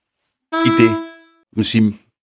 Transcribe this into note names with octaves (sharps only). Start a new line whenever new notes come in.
E4